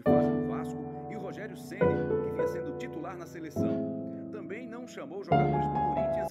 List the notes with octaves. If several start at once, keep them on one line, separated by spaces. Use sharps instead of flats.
E2 D3 A3 E4 D5
F2 D3 G#3 B4
A4
B4
A2 E3 G#3 C4 E5
D2 D3 F3 G#3 F5
G#5
G#5
E5